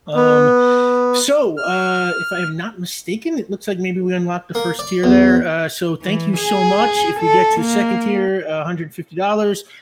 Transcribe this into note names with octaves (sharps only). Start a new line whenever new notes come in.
B3
F6
A#3
D5
E2
E3
G#4
A4
A#3